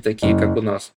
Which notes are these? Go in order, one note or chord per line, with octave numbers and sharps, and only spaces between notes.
F#1